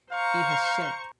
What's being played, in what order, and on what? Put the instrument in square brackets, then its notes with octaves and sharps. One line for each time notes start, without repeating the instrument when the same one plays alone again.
[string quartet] C5 A#5 C#6 [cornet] F5